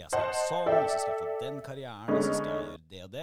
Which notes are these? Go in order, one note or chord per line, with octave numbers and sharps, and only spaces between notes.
C5 D#5 F#5 A5
A4 D5 E5 G5
D3 G#3 A3 B3 C#4 D#4